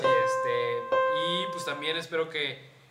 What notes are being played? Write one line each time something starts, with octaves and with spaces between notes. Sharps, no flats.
C5
C5